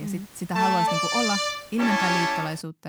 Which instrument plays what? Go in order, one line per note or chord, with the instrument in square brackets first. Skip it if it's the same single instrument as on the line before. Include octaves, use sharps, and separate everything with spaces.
[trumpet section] A3 A5
D5
G3 C#4 E4 G4 C#5 A5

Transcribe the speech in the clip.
Ja mm. sit, sitä haluaisi niin kuin olla, ilmentää liittolaisuutta